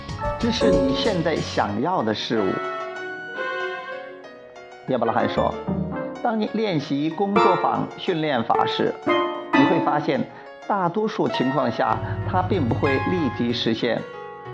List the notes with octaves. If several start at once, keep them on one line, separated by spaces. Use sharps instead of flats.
D5 A5 E6
F#3 C4 C#4 A4 C5 C#5
F#4 E5
F#6
F#4 C5
F#4 B4 D#5
C#4 F4 G#4 C5
D#2 A3 D5 A6
A4
E2 D3 D#3 F#3 G3 D#4
C4 D4 E4 C5
F4 A4 A#4 F5 D6 E6
A4
D4 F4 D#5 C6
C#4 D#4 E4 A5 B5 D#6
E5 A#5
A1 G2
G#5 C6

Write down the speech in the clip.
只是你现在想要的事物。”亚伯拉罕说：“当你练习工作坊训练法时，你会发现，大多数情况下，它并不会立即实现。